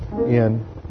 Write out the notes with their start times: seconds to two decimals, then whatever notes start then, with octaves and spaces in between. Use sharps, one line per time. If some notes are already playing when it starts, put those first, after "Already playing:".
0.12 G#3
0.17 A#3
0.23 D#4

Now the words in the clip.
in,